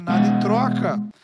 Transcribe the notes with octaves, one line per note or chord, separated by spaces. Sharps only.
B2 G#3 F#5